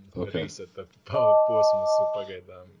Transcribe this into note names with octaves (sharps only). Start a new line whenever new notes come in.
D#5 A5 D6